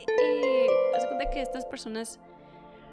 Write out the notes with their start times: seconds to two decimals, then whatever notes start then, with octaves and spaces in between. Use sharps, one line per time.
0.08 A4
0.18 B4
0.43 C5
0.68 D5
0.93 F5